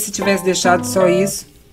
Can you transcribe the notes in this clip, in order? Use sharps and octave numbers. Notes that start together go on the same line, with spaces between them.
C5 G5 A5 B5 C6
G#2 B3
D2 D5 E5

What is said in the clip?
se tivesse deixado só isso,